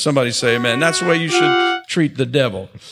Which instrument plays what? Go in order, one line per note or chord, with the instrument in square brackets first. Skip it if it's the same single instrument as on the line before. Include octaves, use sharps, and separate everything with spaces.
[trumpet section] F#4
[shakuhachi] F4 [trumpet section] G4 F5 F#5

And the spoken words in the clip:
Somebody say amen. That's the way you should treat the devil.